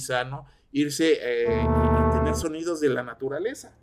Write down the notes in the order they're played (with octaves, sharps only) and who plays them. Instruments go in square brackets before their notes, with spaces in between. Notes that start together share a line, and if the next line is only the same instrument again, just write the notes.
[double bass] D#2 B2 [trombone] A3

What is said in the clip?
sano irse eh, y tener sonidos de la naturaleza.